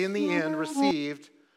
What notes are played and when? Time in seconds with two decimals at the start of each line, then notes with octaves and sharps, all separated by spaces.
0.17 D4
0.40 D#4
0.74 C#4